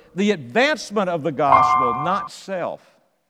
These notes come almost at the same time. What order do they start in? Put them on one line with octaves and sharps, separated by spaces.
F#5 C6 D6